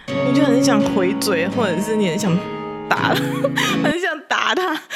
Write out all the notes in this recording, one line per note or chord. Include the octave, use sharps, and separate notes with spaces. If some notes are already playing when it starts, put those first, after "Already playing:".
D#2 C#3 F#3 C#4 C#5
A2 F#3 C#4 B4
E2 D#3 A3 D#4
D#2 D#3 A3 D#4 G#4
C#3 E3 B3
C#3 E3 A3 F#4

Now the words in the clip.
你就很想回嘴，或者是你很想打了。很想打他，